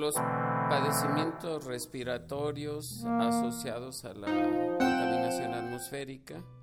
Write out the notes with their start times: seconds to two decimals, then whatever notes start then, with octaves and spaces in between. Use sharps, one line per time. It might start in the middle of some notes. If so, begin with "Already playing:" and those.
0.15 B2 D3 E3 A3 C4
2.97 A#3
4.27 F3 D#4
4.80 C4 F#5 G5 E7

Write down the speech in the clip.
los padecimientos respiratorios asociados a la contaminación atmosférica,